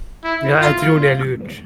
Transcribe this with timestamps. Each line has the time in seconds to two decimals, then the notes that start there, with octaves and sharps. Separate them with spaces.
0.24 E4
0.61 F4